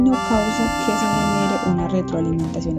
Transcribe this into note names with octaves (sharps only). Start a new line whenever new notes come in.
D5 F5 A5